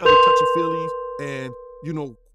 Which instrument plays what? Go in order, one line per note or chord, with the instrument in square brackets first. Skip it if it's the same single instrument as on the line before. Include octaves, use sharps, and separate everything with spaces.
[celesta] A#4 B4 C6 G6 F7